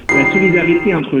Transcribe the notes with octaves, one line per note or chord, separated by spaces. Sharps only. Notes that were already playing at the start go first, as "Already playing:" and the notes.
D#3 F3 G3 C7